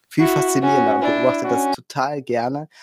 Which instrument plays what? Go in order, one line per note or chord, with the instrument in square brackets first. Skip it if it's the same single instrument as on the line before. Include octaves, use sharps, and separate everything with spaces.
[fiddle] E4 [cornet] F#4
[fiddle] C#4 [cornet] F#4
[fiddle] D4 [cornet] E4
[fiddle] C#4 [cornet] F#4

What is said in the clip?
viel faszinierender und beobachte das total gerne.